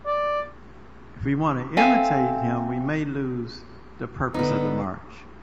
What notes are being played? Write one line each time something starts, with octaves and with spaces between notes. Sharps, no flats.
D5
C4 A4 E5 F5 G#5
D3 B3 D#4